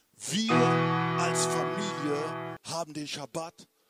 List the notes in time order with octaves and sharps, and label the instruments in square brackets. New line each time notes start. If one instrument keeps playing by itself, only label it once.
[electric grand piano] B2 E3 F#4 D#6 D#7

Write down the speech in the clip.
Wir als Familie haben den Schabbat